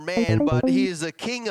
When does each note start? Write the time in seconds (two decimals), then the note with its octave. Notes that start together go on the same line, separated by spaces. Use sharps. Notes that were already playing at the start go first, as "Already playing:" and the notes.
0.17 A#3
0.28 A2
0.40 D4
0.52 B2
0.63 C4